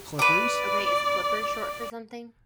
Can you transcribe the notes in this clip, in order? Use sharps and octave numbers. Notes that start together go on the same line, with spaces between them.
B4 D5 D6